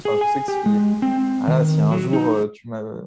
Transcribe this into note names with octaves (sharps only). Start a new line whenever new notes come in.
G#4
G#5
G4
G#3
C4
D#3
F#3
D#4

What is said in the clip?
Je sais que si, si un jour tu m'as